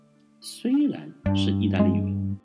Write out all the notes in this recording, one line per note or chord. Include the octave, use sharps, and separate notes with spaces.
G2 D4
G#3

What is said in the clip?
虽然是意大利语。